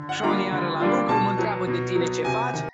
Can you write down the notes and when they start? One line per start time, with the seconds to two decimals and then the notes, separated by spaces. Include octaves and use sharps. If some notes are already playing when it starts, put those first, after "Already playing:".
Already playing: D3
0.09 F#5
0.23 G3 A#3 D4 F4 A#5
0.52 D3
0.80 G3 A#3 D4 F4
1.09 B2 A5
1.37 F#3 B3
1.67 B2
1.95 F#3 B3
2.24 C3 G#5
2.53 D#3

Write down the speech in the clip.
Shoni are la lucru, mă întreabă de tine ce faci.